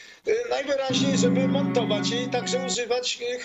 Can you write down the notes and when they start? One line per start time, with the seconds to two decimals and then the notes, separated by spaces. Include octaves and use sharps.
0.90 C3 F#3 G#3 C#4
2.42 F#4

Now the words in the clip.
Y, najwyraźniej, żeby montować je i także używać